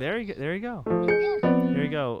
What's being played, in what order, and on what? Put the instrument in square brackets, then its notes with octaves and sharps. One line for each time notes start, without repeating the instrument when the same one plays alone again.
[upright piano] F3 A3
[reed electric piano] G#4 G6 [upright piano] C#7
[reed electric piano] F3 C4 [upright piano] B3 D5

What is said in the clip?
There you go. There you go. Yeah. There you go.